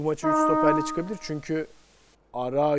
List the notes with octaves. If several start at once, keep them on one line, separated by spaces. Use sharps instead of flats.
D#4